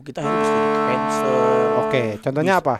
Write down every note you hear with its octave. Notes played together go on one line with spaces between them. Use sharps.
D3 A3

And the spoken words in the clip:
kita akhirnya bisa jadi cancer. oke contohnya Bisa- apa